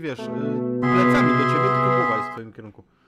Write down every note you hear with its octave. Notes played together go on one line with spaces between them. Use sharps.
B2 A3
C3 B3 G#4 E5 C6